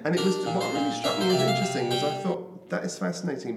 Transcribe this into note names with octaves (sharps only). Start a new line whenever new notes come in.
D4 A#4
A#2
C5
A#2
A#3 E5
C5
C3 D5
E5
F5
C3
G3 G5